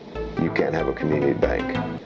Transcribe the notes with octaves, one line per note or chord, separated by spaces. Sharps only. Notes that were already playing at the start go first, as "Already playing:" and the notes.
A1 A4
G4
A2 E3
F4
A1 G4
C4
A2 E3
B3
B1 D4
C4
A2 E3 B3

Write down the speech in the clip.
You can have a community bank